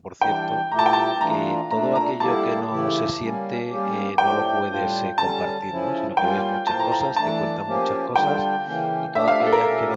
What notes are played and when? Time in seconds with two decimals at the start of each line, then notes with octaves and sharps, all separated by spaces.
0.21 E3 G3 D4 G5
0.71 A#2 A3 E4 G4 A#5
0.79 A5
0.86 G5
0.93 A5
1.21 E3 A3 D4 F4 A#5
1.70 A#2 A3 D4 A#5
1.95 A#5
2.20 D3 G3 A#3 E4 G4 A5
2.70 C#3 E3 A3 E4 G4
3.19 G3 A#3 C#4
3.69 G3 A#3 C#4 G4
4.18 A2 F3 A3 D4 G4 G5
4.68 A2 G3 D4 F4
5.18 D3 G3 C#4 A5
5.68 C#3 F3 C#4 E4
6.17 G3 A#3 C#4 F4 G5
6.67 A2 F3 A#3 A5
6.80 A#5
6.92 A#5
7.16 E3 A3 D4 A5
7.66 F3 A#3 C#4 G4
8.16 D3 G3 D4 F4 G5
8.66 C#3 E3 A#3 C#4
9.15 F3 A3 D4 G4 E5
9.28 F5
9.40 F5
9.46 A4
9.52 A#4
9.65 A#2 A3 C#4 G4